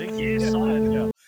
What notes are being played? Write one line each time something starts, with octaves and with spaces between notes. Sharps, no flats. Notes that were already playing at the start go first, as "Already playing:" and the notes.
Already playing: A3
C2 C3
E2 C3